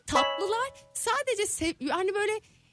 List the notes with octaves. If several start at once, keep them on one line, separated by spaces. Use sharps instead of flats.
C#5 D#5 G#5 B5 C#6 E6